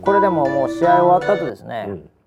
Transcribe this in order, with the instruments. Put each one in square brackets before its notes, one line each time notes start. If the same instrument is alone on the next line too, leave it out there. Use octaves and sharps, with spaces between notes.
[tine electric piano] E4 [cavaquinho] B4
[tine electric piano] E4
[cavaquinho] D5
[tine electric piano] E4
[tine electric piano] D3 [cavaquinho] B4 E5
[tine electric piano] B4
[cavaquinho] D5 F#5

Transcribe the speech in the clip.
これでももう試合終わった後ですね、うん。